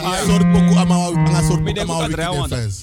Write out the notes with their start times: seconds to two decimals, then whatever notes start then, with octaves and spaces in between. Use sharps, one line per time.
0.21 F3
1.12 D#3